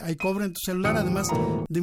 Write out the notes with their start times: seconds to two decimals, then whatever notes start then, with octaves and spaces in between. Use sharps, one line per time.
0.20 D#7
0.83 D#1 G#1 D#2 F3 D#6 C#7
1.29 D#1 G#1 E3 A3 A#3 A#5